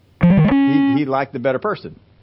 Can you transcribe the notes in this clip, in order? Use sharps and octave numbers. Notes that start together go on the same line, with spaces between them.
F3
G3
D#3
G#3
C#4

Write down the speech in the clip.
he, he liked the better person.